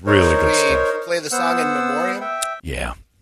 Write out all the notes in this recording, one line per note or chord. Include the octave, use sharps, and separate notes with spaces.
D#4 A#4 C5 C#5
B3 C5 F#5 E6
E5 G5